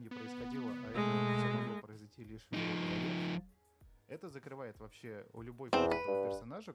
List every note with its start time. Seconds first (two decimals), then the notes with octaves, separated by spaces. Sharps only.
0.11 B3
0.95 B2 G#3 A3
2.54 F3 D#4
5.73 E2 C4 C5
5.91 B4
6.08 G2